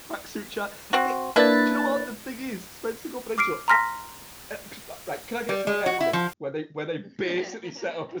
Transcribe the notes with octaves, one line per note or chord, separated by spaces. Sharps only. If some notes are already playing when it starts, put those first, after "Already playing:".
C4 F#4
A#3 D4 E4 B4 A6
D6 F6 C7 D7
A#5 C6 F6 A#6 B6
G3
G#3
F#4
E4
F3